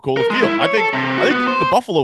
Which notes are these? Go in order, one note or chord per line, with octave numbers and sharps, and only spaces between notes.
A#4
G#3
E4
C#5
A4
C3
F#4
B3
C5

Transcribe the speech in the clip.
Cola Field. I think I think the Buffalo